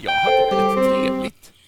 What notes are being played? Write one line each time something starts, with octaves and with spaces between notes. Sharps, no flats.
G5
A4 C5
G3 G4
C4